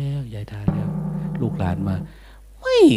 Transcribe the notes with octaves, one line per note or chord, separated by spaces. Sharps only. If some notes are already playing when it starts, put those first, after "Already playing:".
D#3 F#3 G3